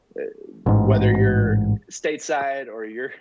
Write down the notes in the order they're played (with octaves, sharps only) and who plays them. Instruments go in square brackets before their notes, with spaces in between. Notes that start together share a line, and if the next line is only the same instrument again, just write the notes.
[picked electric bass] A1 G#2